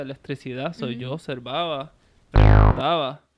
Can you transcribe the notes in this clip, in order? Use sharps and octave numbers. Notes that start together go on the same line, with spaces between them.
G#1